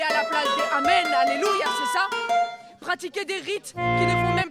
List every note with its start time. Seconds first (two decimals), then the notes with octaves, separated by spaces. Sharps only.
0.10 E5
0.32 B4
0.45 C#5
0.59 E5
0.84 F5
1.05 F5
1.27 E5
1.46 G4
1.66 B4
2.12 A#4
2.29 F5
3.76 A#1 F4